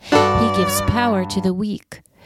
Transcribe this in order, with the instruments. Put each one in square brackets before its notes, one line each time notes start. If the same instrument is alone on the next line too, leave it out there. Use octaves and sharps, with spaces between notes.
[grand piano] G2 F#4 [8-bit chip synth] D4 A4 [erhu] D5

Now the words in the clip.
He gives power to the weak.